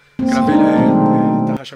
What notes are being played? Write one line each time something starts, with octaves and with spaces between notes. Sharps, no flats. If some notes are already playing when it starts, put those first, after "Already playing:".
A#3 C4
G#3 D4 D#4 A#4
B2 D#3 F#3 G#3 A3 C4